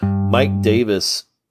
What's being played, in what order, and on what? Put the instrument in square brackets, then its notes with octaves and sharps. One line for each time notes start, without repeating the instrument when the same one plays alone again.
[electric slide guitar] G2